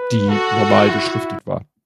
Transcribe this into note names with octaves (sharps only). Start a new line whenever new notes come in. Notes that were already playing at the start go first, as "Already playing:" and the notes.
Already playing: B4
F#4 A4
E4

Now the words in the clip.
die normal beschriftet war.